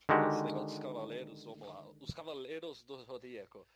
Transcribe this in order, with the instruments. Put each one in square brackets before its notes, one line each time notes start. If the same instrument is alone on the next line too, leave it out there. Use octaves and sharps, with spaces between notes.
[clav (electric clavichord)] D3 D#3 G#3 F#4 G4